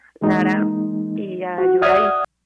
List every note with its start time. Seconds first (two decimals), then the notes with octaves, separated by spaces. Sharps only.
0.22 E3 G#3 A#3 D#4
1.58 F#4
1.82 D5 E5 F#5 D#6 F6 G#6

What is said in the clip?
Lara y a Yuray